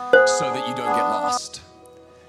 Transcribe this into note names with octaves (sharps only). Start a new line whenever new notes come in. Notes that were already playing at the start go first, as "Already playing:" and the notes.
Already playing: B3
G#4 C5
D4
B3
B3